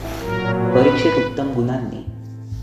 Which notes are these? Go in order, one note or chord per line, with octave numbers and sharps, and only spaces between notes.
A#2 F#3 A#4
B4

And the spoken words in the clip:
परीक्षेत उत्तम गुणांनी